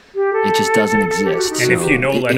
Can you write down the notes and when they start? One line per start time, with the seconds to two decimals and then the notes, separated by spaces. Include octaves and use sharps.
0.15 G4
0.33 A4
1.25 G4
1.37 F#4
1.49 D#4
1.62 F#4
1.80 G4